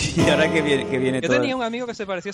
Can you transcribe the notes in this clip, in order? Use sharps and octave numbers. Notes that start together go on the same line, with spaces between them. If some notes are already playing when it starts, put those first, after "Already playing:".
F#2 F3 G#3 E4 A4 B5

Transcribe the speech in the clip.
y ahora que viene, que viene Yo todo- tenía un amigo que se parecía a